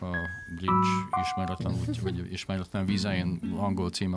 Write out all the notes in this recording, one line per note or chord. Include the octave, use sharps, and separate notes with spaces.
G#6
G#2 F#3 B5 D6 E6
F#5 C6 D6
E2 A#2
A#2 F#3 A3
A2 E3
A3 C#4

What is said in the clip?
a bridge ismeretlen, úgy, vagy ismeretlen vizein, angol címe